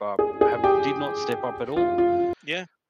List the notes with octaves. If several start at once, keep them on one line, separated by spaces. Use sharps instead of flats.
G#4
G#4
G4
F4
F4